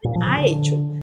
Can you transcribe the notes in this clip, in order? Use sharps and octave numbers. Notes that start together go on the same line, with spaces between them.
A#2
F3
C#3
D3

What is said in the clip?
ha hecho